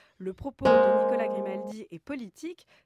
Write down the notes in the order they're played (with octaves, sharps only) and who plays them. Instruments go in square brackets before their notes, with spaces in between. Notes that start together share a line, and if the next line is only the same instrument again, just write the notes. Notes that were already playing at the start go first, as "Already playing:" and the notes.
[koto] G#3 A#3 [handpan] C5